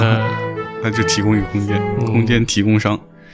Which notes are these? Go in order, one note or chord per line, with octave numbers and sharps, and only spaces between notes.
A2 E3 B4
A4
F#2 E3 A4
F#4
G#2 F#3 G#4